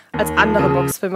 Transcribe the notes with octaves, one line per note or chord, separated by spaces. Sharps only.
D#2
F3
C#3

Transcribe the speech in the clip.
als andere Boxfilme.